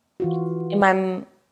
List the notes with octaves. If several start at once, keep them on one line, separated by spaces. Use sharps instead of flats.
E3 F4 F#4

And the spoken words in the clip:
in meinem